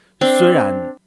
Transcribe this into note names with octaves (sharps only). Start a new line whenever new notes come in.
C4 D4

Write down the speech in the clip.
虽然